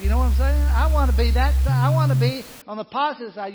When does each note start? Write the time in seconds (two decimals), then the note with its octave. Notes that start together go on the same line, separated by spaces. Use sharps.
0.04 C2
1.68 C3